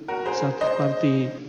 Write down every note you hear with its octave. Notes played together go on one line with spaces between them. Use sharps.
F#4 A#4
G#4 C5
C5 D#5